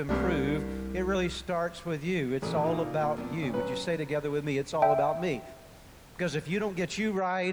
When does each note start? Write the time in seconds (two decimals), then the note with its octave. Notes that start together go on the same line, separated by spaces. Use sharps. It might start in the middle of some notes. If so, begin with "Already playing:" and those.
0.09 C2 G2 C3 D4
2.42 A1 A#2 D3 G#4
2.64 D#4 F4
3.02 A#3
3.17 F2 B3 D4
3.42 D2 C#4
3.54 F#3 B4
4.82 E5 G5